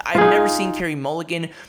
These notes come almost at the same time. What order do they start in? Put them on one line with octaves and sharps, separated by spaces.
F4 G#4 D#4